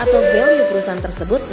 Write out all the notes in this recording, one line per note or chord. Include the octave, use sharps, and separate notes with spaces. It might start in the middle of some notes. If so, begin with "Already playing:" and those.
B4
C#5
D5